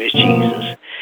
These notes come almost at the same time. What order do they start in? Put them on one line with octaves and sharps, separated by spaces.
D3 B2 F3 B3 A#3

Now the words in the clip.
is Jesus.